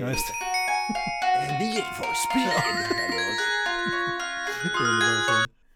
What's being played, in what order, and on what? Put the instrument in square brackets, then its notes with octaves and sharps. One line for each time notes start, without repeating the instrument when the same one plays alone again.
[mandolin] A#4 [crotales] D#7
[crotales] D#7
[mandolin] F#4
[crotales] C#7
[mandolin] G#5
[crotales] C#7
[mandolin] F5
F#4
F#4
F4
A#4
F4
[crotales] A#6
[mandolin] F4 [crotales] B6
[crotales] A#6
[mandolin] F4
[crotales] A#6
[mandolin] A#4
[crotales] G#6
[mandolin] G#4 [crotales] F#6
[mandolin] F4
[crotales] F#6
[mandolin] C#4
[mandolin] F4 [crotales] F6
[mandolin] G#4
[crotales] F#6
[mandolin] F4 [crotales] D#6
[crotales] F6
F#6
[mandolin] G#4 [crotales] G#6
[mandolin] C#5 [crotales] F#6